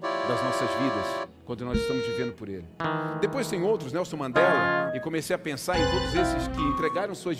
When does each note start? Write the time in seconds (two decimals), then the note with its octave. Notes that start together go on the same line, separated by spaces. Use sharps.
0.03 E4 F4 G4 C#5 D5
1.74 D3 A#4
2.80 D#3 E3
4.36 C#3 F3 C#4 F4 D#5 G#6
5.74 E1 A#1 C4 G#4 B4 F#6 A6
6.15 C4 E4 D5 F5 G5
6.57 C5 C#6 D#6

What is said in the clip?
das nossas vidas quando nós estamos vivendo por Ele. Depois tem outros, Nelson Mandela, e comecei a pensar em todos esses que entregaram suas